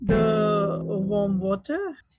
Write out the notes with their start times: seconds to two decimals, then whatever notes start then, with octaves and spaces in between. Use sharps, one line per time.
0.09 E3 F#3 G#3 C4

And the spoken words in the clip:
the warm water.